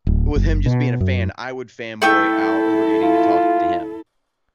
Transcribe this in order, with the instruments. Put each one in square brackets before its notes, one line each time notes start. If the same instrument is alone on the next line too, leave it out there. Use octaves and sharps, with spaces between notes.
[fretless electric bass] D1
F#1
B2
F#2
[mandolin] A3 G5 E6 [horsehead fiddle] E4 A4
[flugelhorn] F4